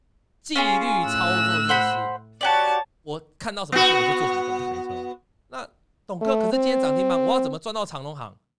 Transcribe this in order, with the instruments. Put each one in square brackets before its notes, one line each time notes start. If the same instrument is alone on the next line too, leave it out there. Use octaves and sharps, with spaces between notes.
[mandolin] C#4 F4 G#4
[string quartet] A2 E6 F#6
[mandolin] C5 F#5 B5
[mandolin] F#4 G4 D5 [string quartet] C#5 A5
[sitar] B3 F#4
[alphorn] A3
C4